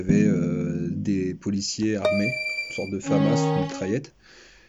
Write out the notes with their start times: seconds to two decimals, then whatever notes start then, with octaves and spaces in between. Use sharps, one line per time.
0.09 D#3 F3 G#3 B3
2.05 D#5 D7
3.06 D#3 C#4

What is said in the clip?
avait euh, des policiers armés, une sorte de FAMAS, mitraillette.